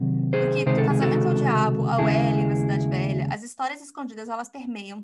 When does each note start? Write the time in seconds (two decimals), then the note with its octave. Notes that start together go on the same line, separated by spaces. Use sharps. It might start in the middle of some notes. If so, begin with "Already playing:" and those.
Already playing: C3 D#3 F#3 C4
0.33 G#4 C5
0.66 C#2 C3 D#3 G#3 C5
0.78 A4
0.90 G#4
1.02 F#4 A4
1.98 D#2 C#3 G#3 E4 G#4